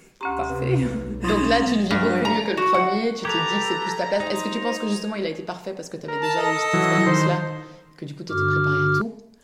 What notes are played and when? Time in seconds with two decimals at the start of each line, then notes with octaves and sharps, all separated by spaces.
0.21 D2 C#4 G4 A#5 C6
0.50 C3 B4
0.83 B1
1.24 D#4 G#4 C6 C#6
1.91 G2
2.25 A#5
2.57 F#4
2.74 F#5
3.25 G4 A4 B4 A#5 G#6 F7
4.20 D#4 C5
6.08 A#4
6.22 A5
6.37 A4 D#5
6.73 E3 F#3
7.06 D#3 C5
8.30 G2 D3 F#4 D6 F6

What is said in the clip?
parfait. Donc là tu le vis beaucoup Ouais. mieux que le premier, tu te dis que c'est plus ta place. Est-ce que tu penses que justement il a été parfait parce que tu avais déjà eu cette expérience-là, que du coup tu étais préparée à tout?